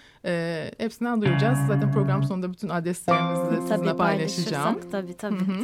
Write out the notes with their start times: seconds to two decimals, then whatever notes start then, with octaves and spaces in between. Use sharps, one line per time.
1.25 C2 C#3
3.08 F3 C4 F4 F5 D6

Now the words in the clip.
e, hepsinden duyuracağız. Zaten program sonunda bütün adreslerimizi de sizinle paylaşacağım. Tabii tabii Hı -hı.